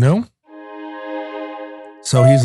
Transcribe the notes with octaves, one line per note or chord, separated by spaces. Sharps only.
D#4 G#4 C5
E5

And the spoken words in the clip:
know? So he's